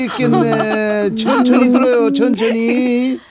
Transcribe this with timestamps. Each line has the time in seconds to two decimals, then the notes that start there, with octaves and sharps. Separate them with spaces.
0.21 D3
1.10 A3
1.39 B3
1.99 C#4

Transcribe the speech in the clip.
있겠네. 천천히 들어요. 천천히.